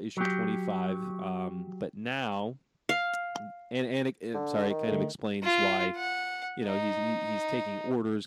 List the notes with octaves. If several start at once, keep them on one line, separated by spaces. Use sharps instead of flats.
F#3 G4
F5
D3
D#3
D3 A3
F4
F#5
D#4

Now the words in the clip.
issue 25. Um, but now, and and it- sorry, it kind of explains why you know he's he, he's taking orders